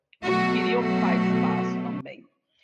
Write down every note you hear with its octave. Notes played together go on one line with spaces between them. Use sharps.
B2 F#3 A3 F#4
F#4